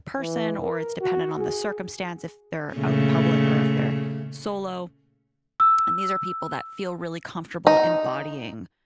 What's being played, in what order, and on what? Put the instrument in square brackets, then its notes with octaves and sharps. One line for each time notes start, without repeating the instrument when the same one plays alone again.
[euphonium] E3
A#4
F#4
G#4
[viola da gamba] A#2 C#3 A3
[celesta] E6
[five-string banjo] D#4